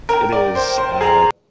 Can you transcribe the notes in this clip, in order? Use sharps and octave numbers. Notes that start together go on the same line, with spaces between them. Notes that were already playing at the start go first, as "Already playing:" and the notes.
A#4 G5 A#5
D5
C5
C5
G#4 A#5